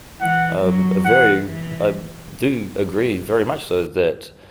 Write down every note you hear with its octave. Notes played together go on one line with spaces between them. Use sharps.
E3 F#5
F#3
E3 F#5
E3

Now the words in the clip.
um, a very, I do agree very much so that